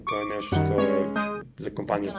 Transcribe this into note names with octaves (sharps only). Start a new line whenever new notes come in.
C#6 D6
F#2 D#3 G3 F#5
G#3 C#4 C#5
G#3 D#6 G6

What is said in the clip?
to je nešto što je za kompaniju pogodno.